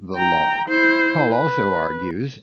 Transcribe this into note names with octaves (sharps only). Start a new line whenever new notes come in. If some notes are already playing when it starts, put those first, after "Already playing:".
G5 A#5
E4 C5
B4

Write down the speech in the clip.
the law. Paul also argues